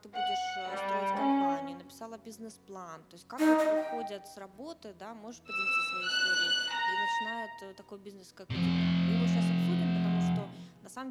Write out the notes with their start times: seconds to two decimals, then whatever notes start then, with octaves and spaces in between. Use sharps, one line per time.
0.14 F#5
0.70 G3
1.17 C#4
3.39 D#4
3.59 D#5
3.76 G5
5.49 E6
6.06 F#6
6.72 A#5
8.50 C3 F3